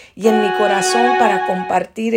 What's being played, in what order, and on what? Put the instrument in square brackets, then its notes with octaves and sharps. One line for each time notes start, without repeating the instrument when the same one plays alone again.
[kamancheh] F#4 G#5